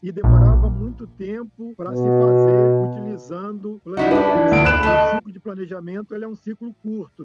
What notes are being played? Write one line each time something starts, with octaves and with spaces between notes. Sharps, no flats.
A#1
B2
G3 D#4 E4 F#4
D4 E4 B4
E3
D2 D7
B5 F#6 E7
A3 D#5